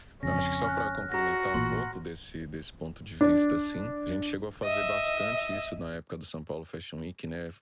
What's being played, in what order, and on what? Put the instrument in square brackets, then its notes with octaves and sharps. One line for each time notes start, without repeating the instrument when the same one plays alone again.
[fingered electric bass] F2 C#3 [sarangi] C#4 [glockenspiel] A#6
[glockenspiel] F6 F#6
[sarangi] F#4 [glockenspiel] A#5 A#6
[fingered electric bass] A1 A#2 [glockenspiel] C6
[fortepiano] D4
[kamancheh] D#5 E5